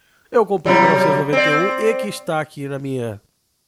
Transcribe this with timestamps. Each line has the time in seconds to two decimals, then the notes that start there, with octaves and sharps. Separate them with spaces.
0.66 C3 F#3 G3
1.33 C4 D5